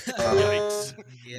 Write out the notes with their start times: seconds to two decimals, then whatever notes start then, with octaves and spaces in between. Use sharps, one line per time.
0.19 A#2
0.25 A2
0.31 G2
0.38 G#3